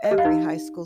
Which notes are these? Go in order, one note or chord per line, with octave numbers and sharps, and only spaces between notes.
D#5
G4
F5
D#4